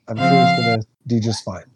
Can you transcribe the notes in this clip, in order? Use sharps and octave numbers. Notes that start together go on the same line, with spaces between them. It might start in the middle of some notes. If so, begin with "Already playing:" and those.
C#3 F3 C4 F5